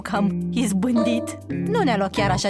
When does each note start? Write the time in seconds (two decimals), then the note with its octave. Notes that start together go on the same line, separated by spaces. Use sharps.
0.15 F3
0.96 D#4 E4 D5
1.50 C#3 F3
2.17 B1 D3 B5